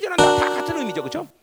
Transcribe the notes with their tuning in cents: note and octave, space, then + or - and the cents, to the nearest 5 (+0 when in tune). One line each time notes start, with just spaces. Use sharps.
D4 +0 F#4 +0 A#4 +0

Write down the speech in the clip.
전한다. 다 같은 의미죠. 그렇죠?